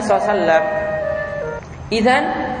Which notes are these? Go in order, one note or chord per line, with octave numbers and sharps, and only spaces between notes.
F5
D#5
D5
A#4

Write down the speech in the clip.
SAW Idan